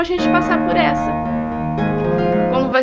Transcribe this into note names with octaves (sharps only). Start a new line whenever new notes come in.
D#2 D#4 D#5
D#2
D#2
D#3
D#2
D#3
G#2 G#4 G#5
F3
F4 F5
G#2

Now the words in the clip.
a gente passar por essa. Como vai